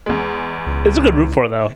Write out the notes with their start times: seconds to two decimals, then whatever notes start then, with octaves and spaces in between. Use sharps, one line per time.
0.06 E2 G#3
0.66 C#2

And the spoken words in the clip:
It's a good root for though.